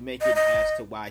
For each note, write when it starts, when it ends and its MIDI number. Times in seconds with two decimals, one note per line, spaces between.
0.21 0.33 75
0.35 0.74 75